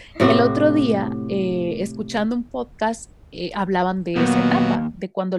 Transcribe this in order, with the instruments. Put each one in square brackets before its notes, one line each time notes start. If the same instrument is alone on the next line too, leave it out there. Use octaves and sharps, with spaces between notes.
[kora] A2 C3 F#4
[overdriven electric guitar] D#2 [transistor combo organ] A#2 F#3 [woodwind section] B3